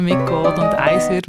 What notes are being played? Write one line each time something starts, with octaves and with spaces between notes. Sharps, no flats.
C3 C#5
B4
G3 C5
D#3 D5
G#3 D#5
D#3
D#5
B3